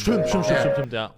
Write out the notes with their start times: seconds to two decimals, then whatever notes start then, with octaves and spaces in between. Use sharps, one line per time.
0.09 G#1 D#5
0.32 G#2 D#5
0.54 A#3 C#5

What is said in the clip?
Stimmt, stimmt, stimmt, Ja. stimmt, stimmt, ja.